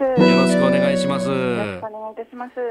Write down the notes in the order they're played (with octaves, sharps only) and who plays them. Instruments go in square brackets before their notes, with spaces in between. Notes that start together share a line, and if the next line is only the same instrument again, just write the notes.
[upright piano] F#3 B3 E4 B4 [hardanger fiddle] E5
[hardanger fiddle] D5
C#5